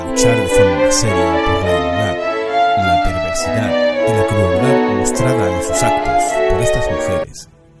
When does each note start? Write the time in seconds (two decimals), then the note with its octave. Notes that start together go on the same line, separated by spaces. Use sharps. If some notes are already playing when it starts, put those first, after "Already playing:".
Already playing: C4 E4 A4
0.18 B4
0.47 D4 G4 B4
0.76 C5
1.06 C#4 E4 A4 C#5
1.35 D5
1.63 C4 F4 A4 D#5
1.93 D#5
2.22 C#4 E4 A4 E5
2.51 F5
2.80 D4 G4 F5
3.09 E5
3.39 B3 D#4 G#4
3.68 D5
3.96 C#4 E4 A4 C#5
4.55 B3 D#4 F#4 A4
5.14 A3 C#4 E4 C5
5.42 C5
5.71 D4 F4 G#4 E5
6.01 F5
6.29 A3 C#4 F#4 A4 E5
6.59 D#5
6.88 A#3 D#4 G4 C#5